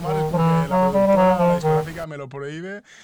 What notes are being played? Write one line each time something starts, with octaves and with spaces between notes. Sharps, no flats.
D#3
F3
E3
F#3
G3
G3
F#3
F3
D#3